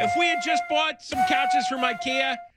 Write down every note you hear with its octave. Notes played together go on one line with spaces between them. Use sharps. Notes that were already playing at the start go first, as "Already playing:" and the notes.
Already playing: F5
F#5
F5
F5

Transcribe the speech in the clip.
if we had just bought some couches from IKEA,